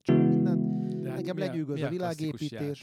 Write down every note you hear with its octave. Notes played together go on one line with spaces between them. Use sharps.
C#3 E3 G#3 B3 E4 F#4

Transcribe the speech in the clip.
csomó mindent. De hát Engem lenyűgöz a, a világépítés.